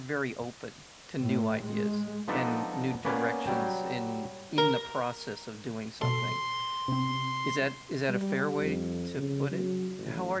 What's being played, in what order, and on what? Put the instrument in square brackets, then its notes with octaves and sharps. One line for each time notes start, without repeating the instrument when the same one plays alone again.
[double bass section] A2
G#3
[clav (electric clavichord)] F3 B3 D4 D#4 A4 D5
A#3 B3 C#4 B4 D5
F#3 G3 G5
[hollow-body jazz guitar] A#4
[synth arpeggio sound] B2 A4 [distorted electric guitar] C6
[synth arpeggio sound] C3 C4
[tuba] G3
F2
C#3
F#3
A1